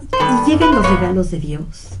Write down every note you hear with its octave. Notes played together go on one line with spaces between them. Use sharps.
C5
D#3 G3 B3 A4 B4
E2
B4
C5
B2 F#3 A#3 B4 C#5